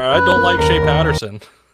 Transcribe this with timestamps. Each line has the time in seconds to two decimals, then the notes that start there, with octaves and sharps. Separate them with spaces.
0.12 F#2 B4
0.36 A#3
0.59 D#2 A#4
0.83 D#2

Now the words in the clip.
I don't like Shea Patterson.